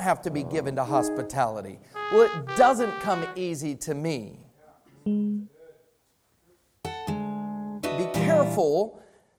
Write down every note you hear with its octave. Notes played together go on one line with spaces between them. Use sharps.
F#1 E2
D#4 G#4
G#4
G4
G4
F#4
G#3
A4 F#5 A5
D2 G#3
D4 F#4 B4 D#5 E5
A#2 E3 G3 D4 E4 F4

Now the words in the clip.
have to be given to hospitality. Well, it doesn't come easy to me. Be careful